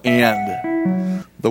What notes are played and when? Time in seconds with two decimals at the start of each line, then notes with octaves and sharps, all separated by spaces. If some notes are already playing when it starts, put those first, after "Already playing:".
0.07 E5
0.23 F#5
0.64 E4
0.85 F#3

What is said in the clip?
and. The